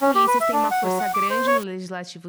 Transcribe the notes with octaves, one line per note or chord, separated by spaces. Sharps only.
C#4
G4
B4
E5
D4
F#5
F#3
F#5
D6
C5
C#5